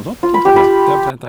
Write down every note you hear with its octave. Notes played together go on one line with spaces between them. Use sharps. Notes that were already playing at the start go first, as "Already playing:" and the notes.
F4
B5
G4
B5